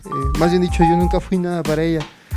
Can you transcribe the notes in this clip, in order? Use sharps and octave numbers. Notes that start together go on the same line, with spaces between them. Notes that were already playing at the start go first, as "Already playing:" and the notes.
D6
G5
G#5